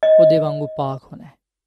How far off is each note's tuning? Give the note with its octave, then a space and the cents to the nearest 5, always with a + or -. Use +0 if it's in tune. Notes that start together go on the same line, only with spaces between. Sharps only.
D#5 +20